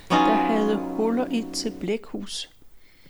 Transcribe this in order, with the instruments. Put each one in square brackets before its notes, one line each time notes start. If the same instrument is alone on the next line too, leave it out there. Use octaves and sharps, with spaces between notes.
[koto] F#3 B3 C#4 D#4 F4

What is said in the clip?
der havde huller i til blækhus.